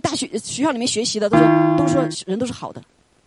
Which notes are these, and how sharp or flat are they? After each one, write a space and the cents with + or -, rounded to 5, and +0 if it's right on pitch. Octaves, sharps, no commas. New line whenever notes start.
D#3 +20 F4 -40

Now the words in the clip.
大学学校里面学习的都说，都说人都是好的。